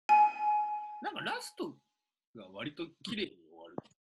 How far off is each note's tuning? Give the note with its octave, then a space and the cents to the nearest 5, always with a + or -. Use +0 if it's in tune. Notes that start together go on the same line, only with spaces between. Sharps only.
G#5 +20